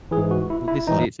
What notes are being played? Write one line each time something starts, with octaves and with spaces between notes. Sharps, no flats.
E3 G#4
G#2
F#4
E4
E4
E3 D#4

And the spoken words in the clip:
well, this is it.